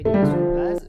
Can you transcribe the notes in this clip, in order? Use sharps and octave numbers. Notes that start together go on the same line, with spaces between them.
A3
G3
D3
F3